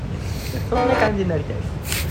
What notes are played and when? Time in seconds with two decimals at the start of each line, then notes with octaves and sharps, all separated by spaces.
0.75 B3 D4 A#4
0.91 D2 A#2 D3 F6